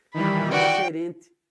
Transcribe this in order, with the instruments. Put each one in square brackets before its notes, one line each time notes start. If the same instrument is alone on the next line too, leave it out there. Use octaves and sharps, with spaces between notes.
[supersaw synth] D#3 E3 G3 [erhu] B5
[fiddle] F#4 D5 [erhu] G5